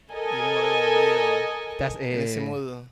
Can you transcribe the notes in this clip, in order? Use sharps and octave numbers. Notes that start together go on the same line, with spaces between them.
A4 A#4 D#5 G#5